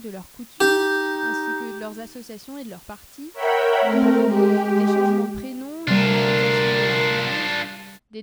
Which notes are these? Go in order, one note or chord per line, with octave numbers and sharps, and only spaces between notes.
D#4 G4
A#4 C#5 E5 F#5 G5 B5
A3 C4 A#4
G#3 G4
D2 C3 G3 D4 F4 A#4 A#5 F6